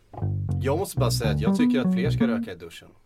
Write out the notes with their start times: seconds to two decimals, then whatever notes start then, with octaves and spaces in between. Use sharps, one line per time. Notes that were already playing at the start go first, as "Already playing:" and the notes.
0.22 G1
0.49 F#1
0.97 B1
1.24 D2
1.47 G3
1.59 B3
1.84 F#3
2.05 B1
2.21 A#3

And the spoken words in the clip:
jag måste bara säga att jag tycker att fler ska röka i duschen.